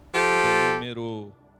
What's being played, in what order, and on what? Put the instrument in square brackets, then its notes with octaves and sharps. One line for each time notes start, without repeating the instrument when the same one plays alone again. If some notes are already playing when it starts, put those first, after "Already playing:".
[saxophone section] F3 G4 A4